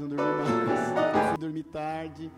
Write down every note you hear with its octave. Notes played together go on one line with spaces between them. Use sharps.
F#4 A4 B4 D5
A#2 F#3 A#3 A4 E6
B2 E3 C#4 D4 F#4 G4
D#4 D5 D#5 F#5 A#5
D#2 A2 G4 G#4 B4 G5